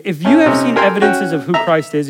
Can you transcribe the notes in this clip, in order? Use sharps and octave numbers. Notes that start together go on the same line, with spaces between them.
A2 C#4
C3 C#4 D#4
G4 A4 A#4 G5 G#5 C6
C#4 F#4 G5
E5 A#5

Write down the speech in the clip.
if you have seen evidences of who Christ is